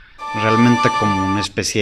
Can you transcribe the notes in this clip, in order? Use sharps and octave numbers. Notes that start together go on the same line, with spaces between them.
D5 A5 D6